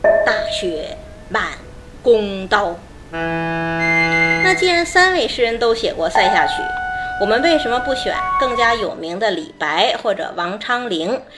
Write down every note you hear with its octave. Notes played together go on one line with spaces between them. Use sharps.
D#5 E5
E3
C7
F#5 G5 A5
C#6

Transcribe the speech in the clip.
大雪满弓刀。”那既然三位诗人都写过《塞下曲》，我们为什么不选更加有名的李白或者王昌龄，